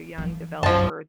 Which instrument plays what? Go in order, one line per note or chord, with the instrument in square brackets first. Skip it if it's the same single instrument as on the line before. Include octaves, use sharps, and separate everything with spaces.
[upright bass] E3 F3
[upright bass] B1 [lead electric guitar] F#2 [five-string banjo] F3 A5